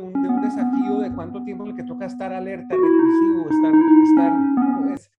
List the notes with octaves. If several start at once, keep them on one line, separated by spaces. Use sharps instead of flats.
C#4
B3
C#4
B3
C#4
B3
F#4
E4
D#4
E4
D#4
D#4
E4
D#4
C#4
B3
C#4